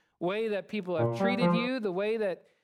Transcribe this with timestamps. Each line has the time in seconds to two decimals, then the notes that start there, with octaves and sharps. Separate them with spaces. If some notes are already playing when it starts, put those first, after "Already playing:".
0.99 A#2
1.20 G3
1.41 F3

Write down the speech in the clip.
way that people have treated you, the way that